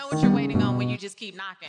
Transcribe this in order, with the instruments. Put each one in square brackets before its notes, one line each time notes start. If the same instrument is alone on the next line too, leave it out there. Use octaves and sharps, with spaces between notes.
[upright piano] D#3
[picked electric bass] G3 B3
[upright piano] C#3
[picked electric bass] G2 [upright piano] B2